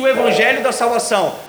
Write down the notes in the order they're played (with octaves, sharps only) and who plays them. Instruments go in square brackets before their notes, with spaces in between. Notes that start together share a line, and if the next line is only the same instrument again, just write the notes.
[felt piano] A4 A#4 D5 D#5 F5 F#5